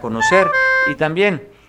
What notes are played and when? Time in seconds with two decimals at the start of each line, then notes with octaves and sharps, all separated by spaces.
0.21 A5
0.31 C6
0.42 D5
0.53 C5